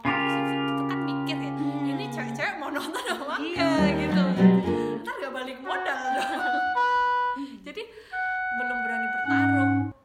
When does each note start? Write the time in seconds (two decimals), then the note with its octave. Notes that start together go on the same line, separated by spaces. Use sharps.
0.05 C#3 F4 G4 A#4
3.56 C#3
3.77 D#2 D#3 G3 C#4 A5
4.08 F3 F#3 C5
4.36 B2 F#3 G3 C4 G4
4.63 D3 A#3 F4 G#4 A#4
5.65 F#4
6.03 G5
6.39 F#5
6.75 B4
8.13 F#5
9.25 G#2 C#4 F#5